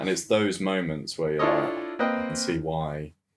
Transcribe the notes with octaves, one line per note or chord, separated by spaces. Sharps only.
D4 E4 F4 A4 C#5 D#5
A#3 C4 B4 D#5 G5